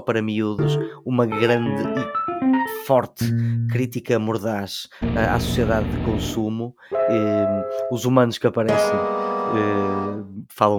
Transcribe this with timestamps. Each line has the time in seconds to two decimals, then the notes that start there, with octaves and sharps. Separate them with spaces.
0.59 D3 E4 G4 A4
1.32 A4
1.49 G#5
1.66 C#3
1.84 A3
1.97 D5
2.15 E6
2.28 F4
2.42 C4
2.53 A#5
2.65 A4
3.21 A#2
5.02 E1 A#1 E2 A#3
6.91 G4 G#4 C5 E5
8.69 G3 G#3 A#3 B3